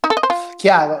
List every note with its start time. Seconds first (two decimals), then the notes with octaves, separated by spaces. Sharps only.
0.04 D#4
0.10 A4
0.17 D#5
0.23 C5
0.30 F4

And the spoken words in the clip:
chiaro.